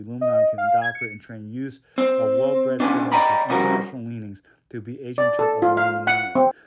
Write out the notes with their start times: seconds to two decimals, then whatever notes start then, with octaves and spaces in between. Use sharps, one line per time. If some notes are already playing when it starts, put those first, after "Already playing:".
0.21 D#5
0.58 F5
0.82 G#6
0.95 C#7
1.98 C4
2.80 G#2 C3 G#3 B3 C#4 D4
3.12 D5 D#5 F5 G5 A#5 B5
3.50 C3 F3 G3 C#4 F#4 A#4
5.18 D5
5.39 A4
5.62 F4
5.77 F5
6.07 F#5
6.35 C4